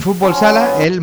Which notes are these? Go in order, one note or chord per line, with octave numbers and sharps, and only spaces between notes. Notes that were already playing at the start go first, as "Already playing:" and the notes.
F3 F#3 C#4
B3